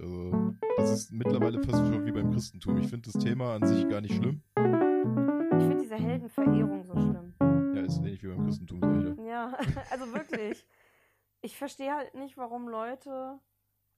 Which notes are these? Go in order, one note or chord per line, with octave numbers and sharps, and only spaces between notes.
A2 F#3 A3
A4
B4
A2 G#3 B3 A4 C#5
A2 G#3 B3 G#4 B4
E4 G#4
C#4
E2 B2 G#3 D4
E2 B2 G#3
C#3 G#3 B3
C#3 G#3 B3
G#2 F#3 A3 C#4 E4
G#2 F#3 A3
B2 A3 G#4
F#4
E4
D4 F#4
B2 A3
C#4
D4
E4
G#2 E3 B3 D4 F#4
G#2 E3 B3
C#4
E2 D3 G#3 B3 D4
E2 D3 G#3 B3
F#2 C#3 E3 C#4
F#2 C#3 E3
F#2 D3 G#3
F#2 D3 G#3 D4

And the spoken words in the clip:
Also, das ist mittlerweile fast schon wie beim Christentum. Ich finde das Thema an sich gar nicht schlimm. Ich finde diese Heldenverehrung so schlimm. Ja, ist ähnlich wie beim Christentum, ich ja. Also wirklich. Ich verstehe halt nicht, warum Leute,